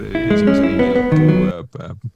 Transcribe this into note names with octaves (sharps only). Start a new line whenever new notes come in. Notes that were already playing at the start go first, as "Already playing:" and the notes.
E4
G#3
C#4
E4
B3
B3
D#3
F#3